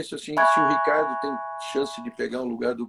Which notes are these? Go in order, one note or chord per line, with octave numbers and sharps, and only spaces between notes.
E5 G#5 B5 C#6 F#6 G#6